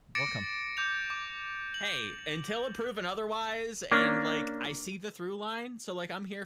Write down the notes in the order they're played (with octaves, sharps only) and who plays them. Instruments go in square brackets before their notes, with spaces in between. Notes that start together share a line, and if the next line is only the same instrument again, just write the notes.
[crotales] D6 A6 A#6 C#7 D7 E7
D6 G6 F7
D6
F#7
[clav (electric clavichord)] A#3 C#4 D4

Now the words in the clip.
Welcome. Hey, until proven otherwise, and like I see the through line, so like I'm here